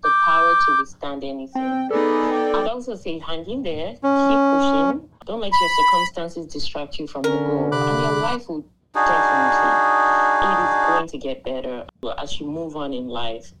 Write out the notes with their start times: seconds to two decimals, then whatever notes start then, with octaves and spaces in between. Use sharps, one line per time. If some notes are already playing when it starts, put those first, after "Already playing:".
0.04 D6 G6
1.55 C4 G5
1.91 B3 D#4 G#4 A4 B4 D5
2.30 D5 G5
4.03 C#4
5.53 B5
7.24 D3 C#4 A#4
7.72 C3 B5 D6 F#6
8.95 D4 D#4 F#4 G#4